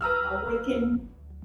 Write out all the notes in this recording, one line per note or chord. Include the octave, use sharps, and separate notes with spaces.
B4 A#5 E6 F6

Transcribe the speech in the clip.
awakened